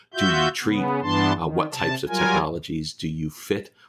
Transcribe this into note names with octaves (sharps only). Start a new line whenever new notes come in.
F4 F#4 E5 G6
C#3 B3
G2 E3 B3 D4 A5 C6
D#3
C3 A5
F#3 G3 F4 A#4 G#5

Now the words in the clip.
do you treat? Uh, what types of technologies do you fit